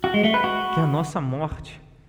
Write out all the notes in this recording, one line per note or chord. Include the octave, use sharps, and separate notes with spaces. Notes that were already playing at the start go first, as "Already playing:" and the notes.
F#4
G#3
A3
B4
F#4